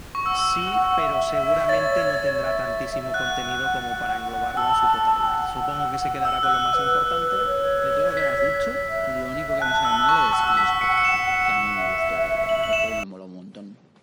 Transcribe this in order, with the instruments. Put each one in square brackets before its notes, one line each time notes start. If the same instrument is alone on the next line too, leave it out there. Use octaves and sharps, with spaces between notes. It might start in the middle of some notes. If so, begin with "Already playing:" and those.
[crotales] C#6
[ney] F#5 [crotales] E6
[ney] E5
[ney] C#5 [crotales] A6
[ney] E5
[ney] F#5 [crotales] F#6
[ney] A5 [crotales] E6
[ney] F#5
[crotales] E6
F#6
E6
[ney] B4 [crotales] E6
[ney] B4
C#5
[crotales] B6
[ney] E5
[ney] A5 [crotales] F#6
[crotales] E6
C#6
[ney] F#5 [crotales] E6
[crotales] B6
C#7
C#7
E7
[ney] E5
[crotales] F#7
F#7
E7